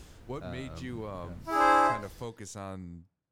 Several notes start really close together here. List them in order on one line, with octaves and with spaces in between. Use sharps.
E4 G#4 D4 C5